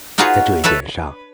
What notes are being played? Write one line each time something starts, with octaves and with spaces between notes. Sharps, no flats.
D#4 F4 F#4 G#4 B4 C#5
A4 B4 C#5 E5